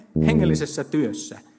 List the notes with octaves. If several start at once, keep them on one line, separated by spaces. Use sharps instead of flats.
D#2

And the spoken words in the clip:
hengellisessä työssä,